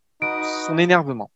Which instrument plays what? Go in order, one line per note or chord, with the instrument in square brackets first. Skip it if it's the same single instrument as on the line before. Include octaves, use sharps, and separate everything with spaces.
[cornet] D#4 [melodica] F#4 B4 D#5 [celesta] D7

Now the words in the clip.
son énervement.